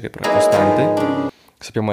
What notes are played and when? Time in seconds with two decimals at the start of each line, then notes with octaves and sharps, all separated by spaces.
0.24 F#3 G#3 A#3 B3 D#4 E4
0.52 G#2 D#3 F3 G#3 B3
0.97 C#3 D4